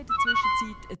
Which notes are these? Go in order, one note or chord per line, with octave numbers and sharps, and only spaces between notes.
E6
C#6
F#6
C#6
C6